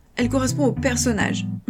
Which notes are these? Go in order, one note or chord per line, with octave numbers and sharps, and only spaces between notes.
G#1 B3
C3 E3
E2 D3 A#3 B3
A2 F3 G3 B3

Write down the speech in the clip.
elle correspond aux personnages.